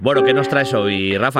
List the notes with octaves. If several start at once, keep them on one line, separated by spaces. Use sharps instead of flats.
C#4 G4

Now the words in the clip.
Bueno, ¿qué nos traes hoy, Rafa?